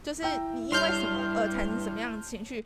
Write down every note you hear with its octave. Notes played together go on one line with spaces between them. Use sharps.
E4 G5 A#5 E6
G2 C#5 A5 C6 F6 G6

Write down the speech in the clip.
就是你因为什么而产生什么样的情绪？